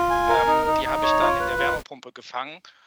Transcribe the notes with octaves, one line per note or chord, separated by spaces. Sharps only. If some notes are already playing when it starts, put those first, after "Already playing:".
Already playing: F4
G#5
A#4
D#4
D#4
D#4
C#5
F4
B4
F4